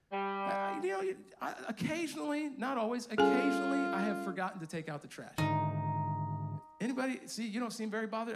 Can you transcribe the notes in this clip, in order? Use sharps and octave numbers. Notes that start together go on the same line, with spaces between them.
G3
G3 C#4 F4 G#4 A4 G#5
G#2 D3 D#3 D#4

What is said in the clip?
Uh, you know, occasionally, not always, occasionally I have forgotten to take out the trash. Anybody, see, you don't seem very bothered.